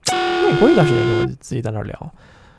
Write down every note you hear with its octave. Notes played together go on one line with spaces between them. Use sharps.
F4 F#5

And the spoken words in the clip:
每过一段时间就我自己在那聊，